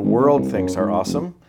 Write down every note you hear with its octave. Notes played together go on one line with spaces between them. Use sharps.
G#1
C3
C2
F#2
G#2
F1